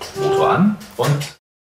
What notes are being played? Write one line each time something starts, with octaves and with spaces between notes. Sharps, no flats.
G4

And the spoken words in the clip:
Motor an und